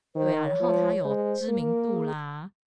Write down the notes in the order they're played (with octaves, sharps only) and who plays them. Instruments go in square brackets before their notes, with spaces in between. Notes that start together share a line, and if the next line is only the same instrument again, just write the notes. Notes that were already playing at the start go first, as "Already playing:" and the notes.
[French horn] D#3 [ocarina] C5
[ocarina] C#5
[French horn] F3
[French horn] G#3 [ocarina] C5
[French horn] A#3 [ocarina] A#4
[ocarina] G#4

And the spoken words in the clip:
对啊，然后它有知名度啦，